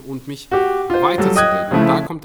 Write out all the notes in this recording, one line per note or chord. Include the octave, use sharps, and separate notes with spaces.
F#4 G4
F4 C5
F#3 G3 A4
D#5 G5 D#6 F#6 G#6
C#3 F3 A3 E4